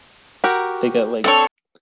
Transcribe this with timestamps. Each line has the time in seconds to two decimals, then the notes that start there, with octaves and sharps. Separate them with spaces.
0.44 F#4 G4 A#4
1.24 C4 D4 A4 C#5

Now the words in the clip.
They got like